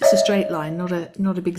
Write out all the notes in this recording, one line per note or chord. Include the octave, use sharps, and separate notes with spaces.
C#5 D#5 E5